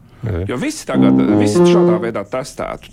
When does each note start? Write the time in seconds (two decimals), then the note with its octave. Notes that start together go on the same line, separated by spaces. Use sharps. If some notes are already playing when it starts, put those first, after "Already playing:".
0.93 C2
1.27 G#2
1.55 F3